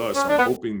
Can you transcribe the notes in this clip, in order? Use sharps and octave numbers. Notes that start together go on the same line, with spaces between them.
C#4
D4
B3